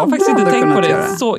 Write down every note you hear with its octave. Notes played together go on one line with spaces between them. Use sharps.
G4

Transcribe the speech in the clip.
har faktiskt inte tänkt på det. göra? Så,